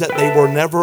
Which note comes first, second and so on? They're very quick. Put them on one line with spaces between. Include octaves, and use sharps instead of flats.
B4 G5 A4 A5 E5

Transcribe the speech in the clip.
that they were never